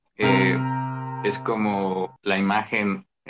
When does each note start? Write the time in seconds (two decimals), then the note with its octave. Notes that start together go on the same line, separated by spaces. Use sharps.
0.22 C3 A#4 F7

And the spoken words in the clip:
eh, es como la imagen